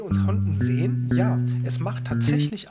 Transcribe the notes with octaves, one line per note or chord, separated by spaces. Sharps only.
G2
B2
B2
A#2
D3